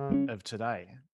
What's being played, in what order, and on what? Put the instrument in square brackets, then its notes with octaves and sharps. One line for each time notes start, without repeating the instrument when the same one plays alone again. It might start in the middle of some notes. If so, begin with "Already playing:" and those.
Already playing: [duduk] C#3
[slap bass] G3 A#3 C#4